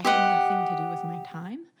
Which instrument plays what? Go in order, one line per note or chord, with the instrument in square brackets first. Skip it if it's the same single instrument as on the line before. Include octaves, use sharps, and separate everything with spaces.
[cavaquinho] G4 D#5 F#5